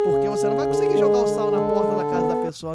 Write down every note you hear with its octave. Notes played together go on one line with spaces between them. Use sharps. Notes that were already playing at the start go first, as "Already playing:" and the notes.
Already playing: G#4
C#3
C#3
D3
G#3
D3
G#3 A4
D3
B3